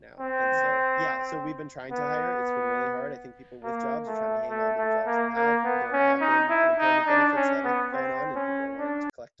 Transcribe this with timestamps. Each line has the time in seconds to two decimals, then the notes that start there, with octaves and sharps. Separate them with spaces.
0.20 C4
1.92 B3
3.64 A#3
4.06 A3
4.49 A3
4.78 A3
5.07 A#3
5.35 A#3
5.64 B3
5.92 C#4
6.21 D#4
6.49 E4
6.79 D#4
7.07 D4
7.35 C#4
7.64 B3
7.93 C4
8.35 C#4
8.79 D4